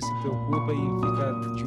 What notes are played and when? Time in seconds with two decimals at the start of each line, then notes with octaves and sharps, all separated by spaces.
0.02 A#2 B5
0.28 A#2
0.52 A#2 C#6
0.78 F#3
1.03 A#2 D#6
1.27 A#2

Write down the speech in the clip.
se preocupa e fica de